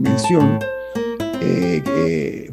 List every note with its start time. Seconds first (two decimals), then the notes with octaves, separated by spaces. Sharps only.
0.05 A2
0.24 A5
0.40 A2
0.61 C5
0.95 A#3
1.20 E4
1.33 C4
1.62 G4
1.86 C#4